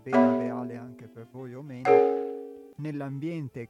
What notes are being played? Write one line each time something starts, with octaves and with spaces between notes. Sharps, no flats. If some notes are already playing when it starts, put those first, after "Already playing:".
B3 G4 A4 C#5 E5 B5
C#4 G#4 A#4 C#5 F#5